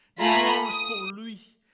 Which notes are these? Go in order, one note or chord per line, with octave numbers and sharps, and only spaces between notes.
A3 F4 G#5 A#5 B5
D#6